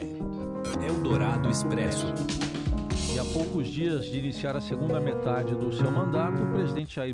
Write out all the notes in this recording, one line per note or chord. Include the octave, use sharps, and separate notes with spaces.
D#3
G3
C4
C4
E2
E3
C#3
E3
G#3
D#3
G#3
E4
D3
D3
D3
G#3
F#3
A#3
A#2
F#3
D3
B3
B3
B3
G#3
G#3
B2
B3
A#3
A#2
A#2
A#2
C#3
C#3
F#3
C#3
A#3